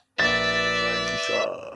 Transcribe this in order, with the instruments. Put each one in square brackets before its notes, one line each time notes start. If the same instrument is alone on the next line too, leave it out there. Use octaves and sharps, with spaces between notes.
[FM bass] A#1 [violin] B4 D5 [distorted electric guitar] E5 [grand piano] A6